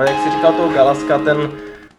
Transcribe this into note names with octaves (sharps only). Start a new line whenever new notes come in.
D#4 G#4 C5 G#5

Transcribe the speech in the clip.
Jak jsi říkal toho Galaska, ten